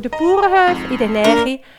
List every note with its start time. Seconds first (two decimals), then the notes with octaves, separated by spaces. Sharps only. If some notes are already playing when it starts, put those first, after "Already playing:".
0.13 D#5 A#5
0.67 F2 G#2
1.24 A#3 D4 A#4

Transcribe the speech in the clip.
den Bauernhöfen in der Nähe